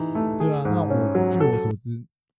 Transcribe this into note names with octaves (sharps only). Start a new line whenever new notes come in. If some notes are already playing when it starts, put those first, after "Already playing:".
Already playing: E3 D#4
A3
G#4
G#2
C#4
F#3
A4